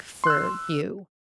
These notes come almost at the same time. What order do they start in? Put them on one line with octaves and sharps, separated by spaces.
C6 F#6 E6